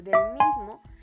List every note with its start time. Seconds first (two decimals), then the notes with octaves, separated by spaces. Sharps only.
0.13 E5 D6
0.40 G#5 C6